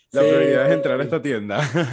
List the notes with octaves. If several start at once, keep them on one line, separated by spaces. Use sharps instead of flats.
C#5